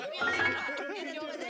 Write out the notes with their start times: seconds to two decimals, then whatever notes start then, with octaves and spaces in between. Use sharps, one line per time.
0.21 F6
0.27 A#6
0.33 C#7
0.39 G#6
0.45 C#7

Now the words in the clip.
yo voy